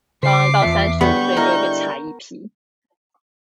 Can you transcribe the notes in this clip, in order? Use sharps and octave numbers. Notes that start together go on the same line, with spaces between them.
C#3 C5 D6 C7
E2 F3 C4 E5
D3 G3 B3 C#6 G6
E4 A#4 D#5 E5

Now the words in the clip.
到到三十五岁就会被裁一批。